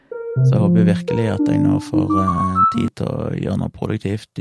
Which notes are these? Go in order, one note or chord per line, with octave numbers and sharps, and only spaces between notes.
A#4
C3
F3
A#4
D4
D#4
D6
C#6
E6
A#3